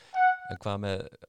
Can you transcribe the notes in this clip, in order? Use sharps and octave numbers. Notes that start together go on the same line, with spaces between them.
F#5